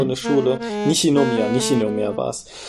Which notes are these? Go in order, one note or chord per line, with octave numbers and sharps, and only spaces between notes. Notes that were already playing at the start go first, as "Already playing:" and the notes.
A#3
A3
A#3
A#3
G#3
A#3
B3
A3
B3
A3